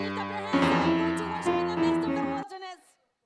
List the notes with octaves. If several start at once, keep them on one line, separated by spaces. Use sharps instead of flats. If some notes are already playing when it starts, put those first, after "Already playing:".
Already playing: G2
F2 C#4
E2
F2
E4
F2 F4
F2
E2 E4
C#4